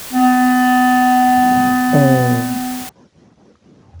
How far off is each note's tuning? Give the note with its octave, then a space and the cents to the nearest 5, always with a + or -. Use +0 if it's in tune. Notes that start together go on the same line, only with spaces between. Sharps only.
B3 +30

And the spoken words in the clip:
est